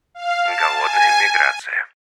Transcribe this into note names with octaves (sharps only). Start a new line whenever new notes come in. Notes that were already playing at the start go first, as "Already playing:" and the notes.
F5
A5
G#5